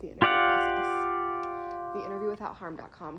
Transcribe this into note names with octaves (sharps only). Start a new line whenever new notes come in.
F4 G4 D5 F5 F#5